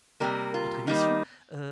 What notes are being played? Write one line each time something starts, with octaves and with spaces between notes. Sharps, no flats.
C3 G3 A#3 A#4
F4
D#3 G3 A#3 D#4